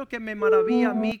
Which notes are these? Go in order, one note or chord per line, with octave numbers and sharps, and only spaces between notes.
A4
B3
A3